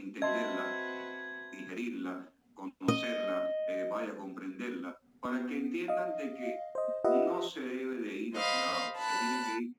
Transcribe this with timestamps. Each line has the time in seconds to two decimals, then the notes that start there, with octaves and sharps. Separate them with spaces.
0.22 C4 F#4 B4 D#5 E5 A5 C6 G#6
2.88 D#5
5.25 B3
5.88 D#5 F5
6.75 C5 D#5
7.05 F4 G4 B4 D#5 E5 F#5
8.34 C5 D#5 F5 B5
8.96 A5 B5 F#6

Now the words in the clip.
entenderla, digerirla, conocerla, eh, vaya a comprenderla, para que entiendan de que no se debe de ir apurado, se tiene que ir